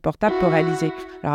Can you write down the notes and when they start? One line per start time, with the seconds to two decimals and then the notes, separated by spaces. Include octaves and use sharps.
0.25 E4 F#4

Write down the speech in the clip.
portable, peut réaliser. Alors